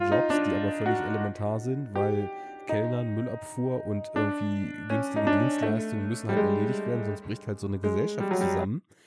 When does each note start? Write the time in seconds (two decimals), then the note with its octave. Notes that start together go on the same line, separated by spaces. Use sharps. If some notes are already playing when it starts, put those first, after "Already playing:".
Already playing: F4
0.12 D#4
0.30 D4
0.86 F#4
1.95 G4
2.69 D#4
4.16 D4
4.90 C#4
5.16 D#4
5.27 D4
5.62 A3
6.29 G3
6.37 G#3
7.84 G#3
8.20 G3
8.31 F#3
8.41 G3